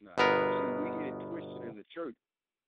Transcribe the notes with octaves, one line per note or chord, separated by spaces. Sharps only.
G1 B2 B3 A#4